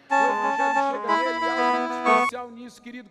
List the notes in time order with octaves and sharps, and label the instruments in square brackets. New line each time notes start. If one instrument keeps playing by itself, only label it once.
[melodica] C#4 A5
G#3
C#4
C#4
C#4
G#3
E4 B5
E4
E4
B3
E4
B3
A3 C#6